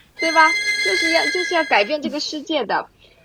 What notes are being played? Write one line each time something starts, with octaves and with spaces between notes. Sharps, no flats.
G#6 C7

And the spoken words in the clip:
对吧？就是要就是要改变这个世界的，